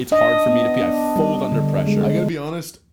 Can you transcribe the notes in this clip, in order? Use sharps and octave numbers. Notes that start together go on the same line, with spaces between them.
D4 D#5
B3
D4
G3
D3
G#3